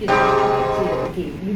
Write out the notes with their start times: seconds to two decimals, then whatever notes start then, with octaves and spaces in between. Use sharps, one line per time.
0.08 G#2 B2 G4